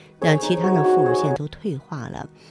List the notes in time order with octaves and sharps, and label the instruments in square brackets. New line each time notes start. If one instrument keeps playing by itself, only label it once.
[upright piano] G#4 [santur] C#5
[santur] D#4
[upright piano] F#4 [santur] C#5
[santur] F#4
[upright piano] G#4 [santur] C#5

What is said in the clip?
但其他的副乳腺都退化了。